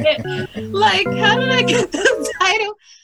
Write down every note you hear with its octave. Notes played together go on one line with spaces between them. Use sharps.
C#3 F#4 G#5 F#6
G#2 A3
C3 G3 B3 B4 F5 C6
A4 B4 C#5 D#5
G#5 B5